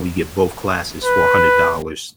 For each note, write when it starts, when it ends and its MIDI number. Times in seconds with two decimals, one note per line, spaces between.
1.04 1.75 71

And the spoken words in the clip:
We get both classes for hundred dollars.